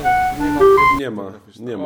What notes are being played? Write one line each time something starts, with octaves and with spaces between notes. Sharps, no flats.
F#5
D4
G4
C6